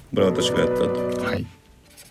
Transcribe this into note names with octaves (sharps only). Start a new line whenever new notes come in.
B2 F#3 A4
B4
D5
B2 F#3 B4
D5
B4
D5
B2 F#3 B4
D5
B4
A2 B4